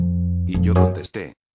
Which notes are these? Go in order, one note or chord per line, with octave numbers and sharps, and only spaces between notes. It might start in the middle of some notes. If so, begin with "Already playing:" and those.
Already playing: F2
F2
F#2